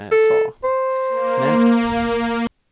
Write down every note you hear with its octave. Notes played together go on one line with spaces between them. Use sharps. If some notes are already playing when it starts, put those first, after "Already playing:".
A4
C5
A#3